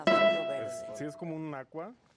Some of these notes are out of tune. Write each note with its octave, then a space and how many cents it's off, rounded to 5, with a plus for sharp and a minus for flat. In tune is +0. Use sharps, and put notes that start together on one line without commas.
E5 +5